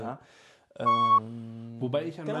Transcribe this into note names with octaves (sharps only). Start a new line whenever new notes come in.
C#6